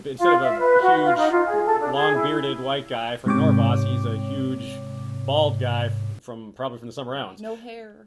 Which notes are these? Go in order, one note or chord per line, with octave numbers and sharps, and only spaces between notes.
F4
E5
B4
F#4
F4
D#4
F4
G#4
A4
D4
G#4
E4
G#2 C3 C#5 G5 D6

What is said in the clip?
A- Instead of a huge, long bearded white guy from Norvos, he's a huge bald guy from probably from the Summer Islands No hair.